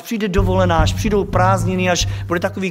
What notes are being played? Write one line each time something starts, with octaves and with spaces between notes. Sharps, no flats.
G2
F#2
E2
A2
G#2
G2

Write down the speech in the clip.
přijde dovolená, až přijdou prázdniny, až bude takový